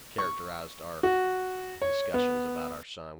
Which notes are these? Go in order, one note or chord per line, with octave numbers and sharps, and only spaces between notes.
C#6
F#4
C#5
B3